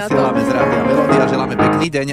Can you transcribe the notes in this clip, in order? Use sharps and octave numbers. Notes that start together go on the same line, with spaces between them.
C#2 C#3 C4
A#3
C#4
C4
D#2 C#3 C#4
A#3
C4
C#4
C2 C3 D#3 G#4
G#1 G#2 D#3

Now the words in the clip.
posielame z rádia Melodia. Želáme pekný deň.